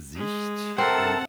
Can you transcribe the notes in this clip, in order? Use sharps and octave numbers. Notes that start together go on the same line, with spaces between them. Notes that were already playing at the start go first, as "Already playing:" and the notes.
G#3
C3 C4 A4 A#4 F#5 A5